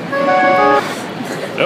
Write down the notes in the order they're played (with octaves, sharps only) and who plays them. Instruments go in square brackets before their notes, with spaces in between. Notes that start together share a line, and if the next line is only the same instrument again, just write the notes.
[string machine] D4 [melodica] C#5
[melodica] F#5
C#5
G#4